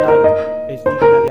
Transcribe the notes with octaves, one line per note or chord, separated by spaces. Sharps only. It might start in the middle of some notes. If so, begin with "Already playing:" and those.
Already playing: C5 D#5
A#4
D#5
C5
A#4